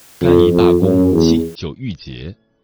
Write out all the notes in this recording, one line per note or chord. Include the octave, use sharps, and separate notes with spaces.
F2
F2
F#2
E2